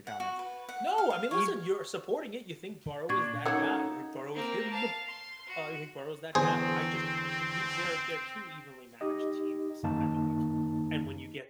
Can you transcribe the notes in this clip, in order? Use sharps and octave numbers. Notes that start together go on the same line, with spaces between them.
F#5
F#4
B4
F#5
F5
F5
C#5
A#2 D4 C#6 G#6 A6
F#3 A#3 C#4 D#4 A4 F#5 E6 G#6
A#3 C4
F5 A5
C6
F#4
E2 D3 C4 G#4 C5
D#4 G4 D#5
F#2 D#3 A#3 D#4 A5